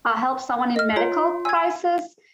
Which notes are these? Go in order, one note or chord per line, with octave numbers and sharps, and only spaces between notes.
D#5 F6
F4 C#5 A#5
G#5 E6 G#6